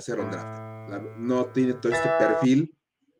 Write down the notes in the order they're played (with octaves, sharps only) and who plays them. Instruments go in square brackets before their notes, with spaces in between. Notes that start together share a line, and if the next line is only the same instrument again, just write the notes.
[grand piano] A2
[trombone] E3 [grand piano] E5 A6